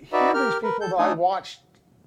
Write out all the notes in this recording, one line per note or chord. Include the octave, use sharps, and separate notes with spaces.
D#4 F#4 B4 D5 E5
G4 A#4 F6
A#4 B4
A4 G6
A3 D4 D#4 A4 G#5 D#6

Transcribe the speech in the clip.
hear these people that I watched